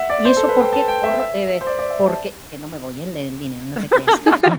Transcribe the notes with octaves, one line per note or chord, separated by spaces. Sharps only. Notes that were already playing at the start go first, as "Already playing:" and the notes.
Already playing: E5 F#5
D5
C5
A4
B4
G5
A5
G5
E5
E5
C5
D5
D5
E5
A5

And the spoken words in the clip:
¿Y eso por qué? Por, eh, porque, que no me voy en el dinero, no te creas.